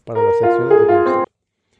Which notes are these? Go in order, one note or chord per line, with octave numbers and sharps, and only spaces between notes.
A#4
F4
G#4
F4
C4